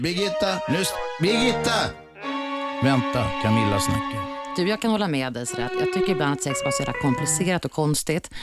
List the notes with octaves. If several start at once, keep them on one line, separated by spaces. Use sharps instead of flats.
D#5 A#5
B4 G#5
D#2 D#3 A#4 F5
C#4 D4 C#5
F#4
C#5
B4
D#3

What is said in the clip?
Birgitta, nu... Birgitta! Vänta, Camilla snackar. Du, jag kan hålla med dig sådär, att jag tycker ibland att sex är bara så jävla komplicerat och konstigt.